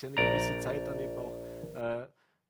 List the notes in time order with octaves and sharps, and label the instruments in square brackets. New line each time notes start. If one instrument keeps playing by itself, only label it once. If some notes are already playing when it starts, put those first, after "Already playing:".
[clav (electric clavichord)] A#1 D5 A#5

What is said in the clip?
sie eine gewisse Zeit dann eben auch äh,